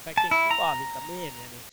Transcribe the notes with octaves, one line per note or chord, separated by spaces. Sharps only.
A5
E4
A#5